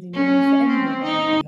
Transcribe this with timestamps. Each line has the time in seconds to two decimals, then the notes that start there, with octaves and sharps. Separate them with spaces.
0.14 C#4
0.69 C4
1.04 D#4